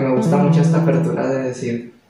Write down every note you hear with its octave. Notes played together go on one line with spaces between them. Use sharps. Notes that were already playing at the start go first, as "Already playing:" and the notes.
A3
E3
F#3
E3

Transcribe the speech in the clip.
me gusta mucho esta apertura de decir,